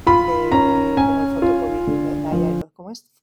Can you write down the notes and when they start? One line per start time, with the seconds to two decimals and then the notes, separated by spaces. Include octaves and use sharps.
0.07 F4 B5
0.52 C#4 A#5
0.97 C#4 G#5
1.42 F4
1.87 D3
2.32 F3